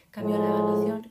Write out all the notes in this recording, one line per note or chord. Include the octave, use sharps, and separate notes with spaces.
A2 F3 G#3